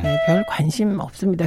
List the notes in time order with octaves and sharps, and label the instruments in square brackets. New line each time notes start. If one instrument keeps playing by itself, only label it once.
[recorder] E5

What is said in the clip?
네, 별 관심 없습니다.